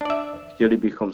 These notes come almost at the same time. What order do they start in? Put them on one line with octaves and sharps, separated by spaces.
D4 D5 E5